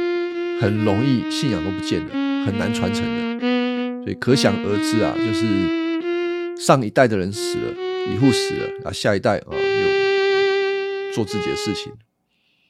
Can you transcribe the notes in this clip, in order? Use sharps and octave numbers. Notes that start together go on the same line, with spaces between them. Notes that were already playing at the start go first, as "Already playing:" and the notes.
Already playing: F4
F4
D#4
D#4
C#4
A#3
B3
A#3
D#4
E4
F4
F4
F#4
G4
G4
G#4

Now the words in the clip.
很容易信仰都不见了，很难传承的。所以可想而知啊，就是上一代的人死了，以后死了啊，下一代啊又做自己的事情。